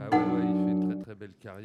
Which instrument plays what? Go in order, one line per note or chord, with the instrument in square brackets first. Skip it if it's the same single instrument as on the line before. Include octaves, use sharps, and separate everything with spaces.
[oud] F#2 F#3 [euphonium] D4 [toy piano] D#4 A4 F#5